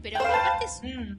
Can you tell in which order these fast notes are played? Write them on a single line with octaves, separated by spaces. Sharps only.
G5 C5 F5 B4 A5